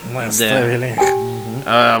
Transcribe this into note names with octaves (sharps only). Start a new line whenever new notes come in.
G4 G5 G#5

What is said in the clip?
наставили их. А,